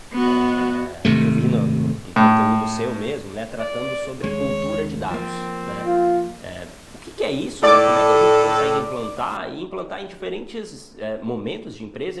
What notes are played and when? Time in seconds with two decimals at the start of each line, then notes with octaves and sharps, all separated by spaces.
0.12 B3 F#4
1.05 G#1 C3 A3
2.16 A2
3.59 D5
4.23 D#2 G#3 C#5
5.11 F3 A#3 C4
5.83 F4
7.63 A2 A4 D5 D6